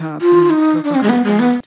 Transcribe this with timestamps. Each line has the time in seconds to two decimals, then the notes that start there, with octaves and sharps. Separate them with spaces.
0.21 F4
0.50 D#4
0.85 D4
0.95 C4
1.03 G#3
1.09 B3
1.25 G#3
1.39 B3